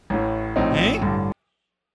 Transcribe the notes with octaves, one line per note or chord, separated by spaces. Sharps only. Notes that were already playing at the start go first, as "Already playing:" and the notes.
A1 A2
A#1 A2 C4 D#4
A1 G2 D3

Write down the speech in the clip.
Hein?